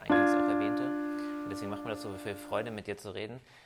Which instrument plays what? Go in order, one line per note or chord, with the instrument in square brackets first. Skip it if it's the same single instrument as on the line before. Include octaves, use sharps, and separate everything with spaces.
[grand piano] D4 F4 G#6